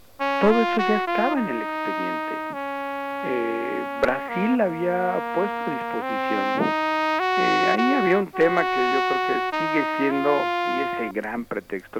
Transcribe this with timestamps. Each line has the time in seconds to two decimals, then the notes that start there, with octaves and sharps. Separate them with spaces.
0.20 C#4
0.50 F4
0.79 F#4
1.07 F4
1.37 D#4
2.53 C#4
4.29 A#3
4.58 A#3
6.02 C4
6.61 D#4
7.20 F#4
7.77 F#4
8.36 F#4
9.52 D#4
10.11 F4